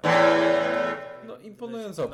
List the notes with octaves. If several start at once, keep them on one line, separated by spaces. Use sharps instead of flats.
E2 A2 E3